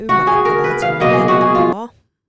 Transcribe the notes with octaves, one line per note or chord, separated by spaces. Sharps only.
F#4
G#4
A#4
B4
F5
B2 F#3 A#3 D#5
G#4
F#4
G#4
F4